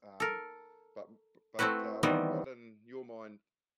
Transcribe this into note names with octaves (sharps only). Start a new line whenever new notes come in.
A4 A#4
A3 C4 E4 F#4 B4
D#3 E3 G3 B3 C4